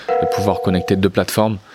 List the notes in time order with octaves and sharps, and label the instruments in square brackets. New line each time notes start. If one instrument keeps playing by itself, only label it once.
[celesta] A#4 B4 F5 F#5